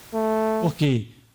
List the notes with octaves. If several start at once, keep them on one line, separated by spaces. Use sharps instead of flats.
A3